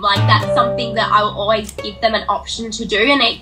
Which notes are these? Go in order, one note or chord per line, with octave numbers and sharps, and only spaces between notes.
A2 D4 D#4
C3 G3 D5
C#5